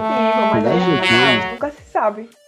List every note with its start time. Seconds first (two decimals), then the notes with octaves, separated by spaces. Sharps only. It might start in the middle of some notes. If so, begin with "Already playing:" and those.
Already playing: A3
0.66 F#3
1.02 F#3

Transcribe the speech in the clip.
Sim, pô, mas Pegar aí é G2. final, nunca se sabe.